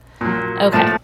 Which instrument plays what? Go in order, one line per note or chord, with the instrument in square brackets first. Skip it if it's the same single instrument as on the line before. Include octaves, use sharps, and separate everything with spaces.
[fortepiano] A#2 F#3
A2 F3 A5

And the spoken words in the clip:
Okay,